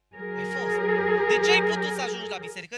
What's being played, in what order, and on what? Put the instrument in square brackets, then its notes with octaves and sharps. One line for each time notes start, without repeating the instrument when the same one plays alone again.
[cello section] F#3 G#4 A#4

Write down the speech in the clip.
Ai fost. De ce ai putut să ajungi la biserică?